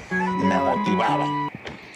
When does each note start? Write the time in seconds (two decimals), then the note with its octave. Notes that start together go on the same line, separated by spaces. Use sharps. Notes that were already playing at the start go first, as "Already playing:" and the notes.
0.11 F#3 G#5
0.20 A5
0.27 B5
0.44 B5
0.76 G#3
0.86 F#3
1.08 D3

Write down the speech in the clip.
me motivaban